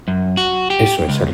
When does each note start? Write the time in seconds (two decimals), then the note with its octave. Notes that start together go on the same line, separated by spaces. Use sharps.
0.08 F#2
0.37 F#4
0.70 G4
1.09 C#2